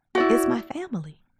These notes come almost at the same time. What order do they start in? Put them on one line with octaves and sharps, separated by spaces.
F#4 D5 E4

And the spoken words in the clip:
it's my family